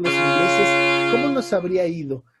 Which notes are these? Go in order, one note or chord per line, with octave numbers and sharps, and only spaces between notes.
C#3 F4